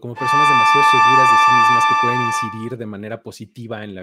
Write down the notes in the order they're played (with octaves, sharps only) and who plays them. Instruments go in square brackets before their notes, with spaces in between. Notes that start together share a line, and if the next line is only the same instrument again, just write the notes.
[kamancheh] A5 D6